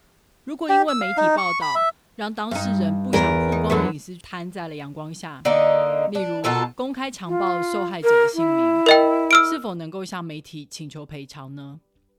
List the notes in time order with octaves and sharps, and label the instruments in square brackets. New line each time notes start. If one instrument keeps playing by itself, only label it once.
[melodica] G4
E6
F5
D#4
C#6
B5
E5
[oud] G2 D#4
[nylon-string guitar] E2 A#4
[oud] D#4
D3 F#3 B3
[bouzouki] D3 A#3 D#4
D4
B2 F4 A4 A#4
[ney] F4
A#4
E4
[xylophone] A#4 D#5 G5
E6 F6 D7